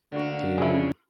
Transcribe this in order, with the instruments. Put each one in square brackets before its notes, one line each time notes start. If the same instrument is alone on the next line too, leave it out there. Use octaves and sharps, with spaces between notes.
[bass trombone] D2 [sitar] D3 A#3 F#4
[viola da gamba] C#3 [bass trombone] F3 [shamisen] G#3 E4